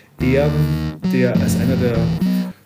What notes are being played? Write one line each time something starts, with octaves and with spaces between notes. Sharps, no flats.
D#2
F#3
F1 G2 F3 A3
D1 E3
F#3 B3